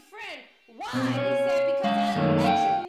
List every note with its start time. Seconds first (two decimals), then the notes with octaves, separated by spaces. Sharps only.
0.93 B2 C4
1.14 C#4 C#5
1.84 G#3 F5
2.15 F#2 D#3 A3 A#3 C#4
2.44 F5 G5